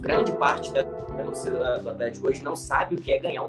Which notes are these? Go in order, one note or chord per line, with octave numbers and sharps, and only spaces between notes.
F4 F#4 G#4 A4 B4 E5